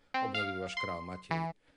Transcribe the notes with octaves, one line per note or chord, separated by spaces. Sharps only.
C4
F5
C6
E3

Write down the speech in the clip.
obnovil až král Matej